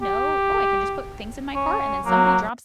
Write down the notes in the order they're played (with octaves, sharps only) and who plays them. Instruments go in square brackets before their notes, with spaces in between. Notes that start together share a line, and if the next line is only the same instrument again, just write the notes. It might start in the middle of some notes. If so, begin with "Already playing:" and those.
[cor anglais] G4
C#4
[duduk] F#3 [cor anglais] A#3